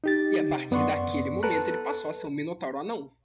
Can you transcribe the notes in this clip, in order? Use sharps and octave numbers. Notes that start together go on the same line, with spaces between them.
D#4 G4 A6
F#2 B3 D5 F#5 C6 C#6
A4 B4 A5 A#5 F#6